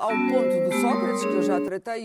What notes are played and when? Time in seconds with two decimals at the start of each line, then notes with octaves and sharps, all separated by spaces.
0.07 G3 B3 C#4 F#4 A5 E6
0.28 C5
0.71 G#3 A3 B3 G4 E6
0.90 G3 A3 A#4 C#5 C6 D#6
1.19 D4 G#4 C#5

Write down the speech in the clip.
há o ponto do Sócrates, que eu já tratei,